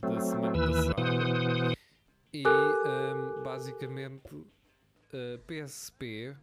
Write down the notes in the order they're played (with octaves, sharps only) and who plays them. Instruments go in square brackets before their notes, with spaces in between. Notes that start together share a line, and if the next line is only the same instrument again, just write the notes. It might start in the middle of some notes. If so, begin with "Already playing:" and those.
[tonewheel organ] F#3 A3 C4
D#2 E3 B4 E6
B2 E3 C5 F#5 D#6
[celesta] G4 A4 A#4 G#5 D6 F#6